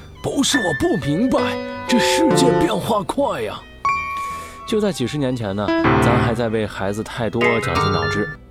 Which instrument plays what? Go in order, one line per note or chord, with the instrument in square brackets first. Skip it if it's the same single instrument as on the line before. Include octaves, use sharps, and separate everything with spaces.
[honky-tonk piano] A6
[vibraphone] C#5
[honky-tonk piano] B3
[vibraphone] F#4 C5 A5
[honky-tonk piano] D3 [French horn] F3
[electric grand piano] C#6 D7
E4
D2 A2 C3
[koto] G#3 A4 [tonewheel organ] D#5 E5 [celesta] C7 C#7 F7
[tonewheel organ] C3 B4 [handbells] E6 G6
[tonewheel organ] G2 F6 [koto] D3 D#3 A#5 [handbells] G#4 [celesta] D6
[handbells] A6